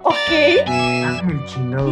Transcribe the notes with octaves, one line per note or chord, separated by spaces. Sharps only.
D5 A#5 A6
B2 E5 G#5 E7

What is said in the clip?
Ok. Hazme el chingado.